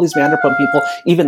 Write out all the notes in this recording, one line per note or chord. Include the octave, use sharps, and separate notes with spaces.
F#5
F5